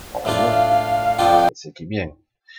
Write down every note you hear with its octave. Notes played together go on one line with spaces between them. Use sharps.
A2 A3 D4 F4 F5
F5
F2 D3 F3 D4 F4 G5